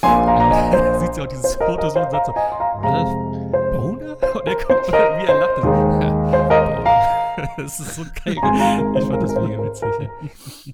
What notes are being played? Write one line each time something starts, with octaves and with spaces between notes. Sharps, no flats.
A#1 A#2 A#3 G#5 C6
F5 A#5
A#5
D#5 G#5
C5
C5
A#4 D#5
A#4 D#5
C5 F5
F5 A#5
A#5
D#5 G#5
C6
F5 A#5
F2 C3 G#3 F5 A#5
C5
C5
A#4
C5
A#4 D#5
C5
D#2 D#3 G#3 D#4
C5
A#4 D#5
F5 A#5
A#5
G#1 G#2 G#3 G#5 C6
F5 A#5
A#4
C5
A#4
A#4
C5
A#4
A#4